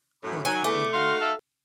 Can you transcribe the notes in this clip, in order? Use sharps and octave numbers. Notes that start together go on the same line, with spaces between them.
F#2 A2
D#3 F#3 G#5
E2 E3 A3 D6
D#4 F#4 F5 C6
A4 E5